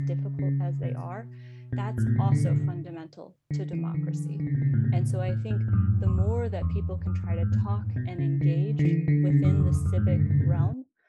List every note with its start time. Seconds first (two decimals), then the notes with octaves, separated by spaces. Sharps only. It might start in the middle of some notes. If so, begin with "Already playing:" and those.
Already playing: C#3
0.39 C#3
0.83 B2
1.73 B2
1.98 A2
2.07 B2
2.16 C#3
2.32 D3
2.46 D3
3.51 D3
3.73 E3
3.94 D3
4.40 D3
4.47 C#3
4.55 B2
4.62 C#3
4.74 A2
4.84 B2
5.29 A2
5.51 A2
5.68 G#2
5.73 F#2
6.07 E2
6.18 F#2
6.62 E2
7.07 F#2
7.24 F#2
7.29 G#2
7.42 G#2
7.52 A2
7.96 B2
8.19 C#3
8.41 D3
8.79 D3
8.85 E3
9.08 D3
9.30 C#3
9.44 F#2
9.60 E2
9.74 E2
9.86 F#2
9.98 G#2
10.08 D3
10.19 C#3
10.31 C#3
10.41 B2
10.53 A2